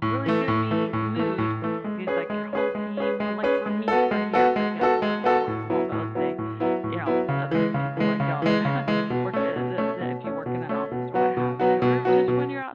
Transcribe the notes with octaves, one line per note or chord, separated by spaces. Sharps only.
A2
E3 A3
A2
E3 A3
A2
E3 A3
A2
E3 A3
G#3
C#4 G#4 B4
G#3
C#4 G#4 B4
G#3
C#4 G#4 B4
G#3
C#4 G#4 B4
G#3
B3 F#4 A4
G#3
B3 F#4 A4
G#3
B3 F#4 A4
G#3
B3 F#4 A4
A2
F#3 B3 E4
A2
F#3 B3 E4
A2
F#3 B3 E4
A2
F#3 B3 E4
C#3
E3 G#3
C#3
E3 G#3
C#3
E3 G#3
C#3
E3 G#3
B2
A3 C#4
B2
A3 C#4
B2
A3 C#4
B2
A3 C#4
B2
F#3 B3 F#4
B2
F#3 B3 F#4
B2
F#3 B3 F#4
B2